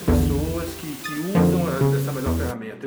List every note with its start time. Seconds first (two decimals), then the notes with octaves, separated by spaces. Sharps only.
0.08 A#1 E2 D3
1.04 D#6 A6
1.35 F2 D3 D#3 F3
1.81 C#3
2.26 E2